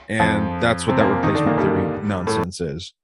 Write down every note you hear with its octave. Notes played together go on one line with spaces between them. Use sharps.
F2 F3
C3 C4
A#2 A#3
D#3 D#4
D3 D4
A#2 A#3
G2 G3
A2 A3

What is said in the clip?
And that's what that replacement theory nonsense is.